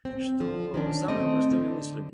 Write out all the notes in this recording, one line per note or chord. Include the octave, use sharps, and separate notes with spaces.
C4
F3
D#3 C#4 D4
A3 C4 D#5
D3